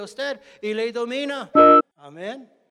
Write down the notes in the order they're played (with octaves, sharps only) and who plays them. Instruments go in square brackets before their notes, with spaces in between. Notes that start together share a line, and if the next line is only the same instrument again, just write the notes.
[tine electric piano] D4 F4 A#4 [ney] D#5 [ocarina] E6